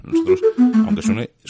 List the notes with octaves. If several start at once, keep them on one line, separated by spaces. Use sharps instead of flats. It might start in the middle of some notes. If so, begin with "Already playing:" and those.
E4
F#4
A4
B3
A3
G#3
A3